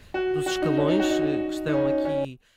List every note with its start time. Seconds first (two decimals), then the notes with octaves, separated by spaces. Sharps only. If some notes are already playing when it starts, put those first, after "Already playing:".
0.14 F#4
0.46 F#4
0.62 D#4
0.77 C#4
0.88 D#4
1.00 F#4
1.10 D#4
1.68 D#4
1.74 C#4
2.05 C#4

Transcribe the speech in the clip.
dos escalões que estão aqui